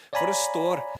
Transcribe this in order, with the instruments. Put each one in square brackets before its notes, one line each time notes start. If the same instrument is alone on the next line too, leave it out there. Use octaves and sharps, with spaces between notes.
[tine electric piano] C#5 D5 F5 G#5 A#5 B5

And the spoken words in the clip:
For det står